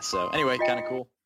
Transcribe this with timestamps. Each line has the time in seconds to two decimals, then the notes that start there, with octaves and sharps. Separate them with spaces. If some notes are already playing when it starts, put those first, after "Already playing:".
Already playing: D#6
0.13 C6
0.36 C6
0.59 F4 D#5 G5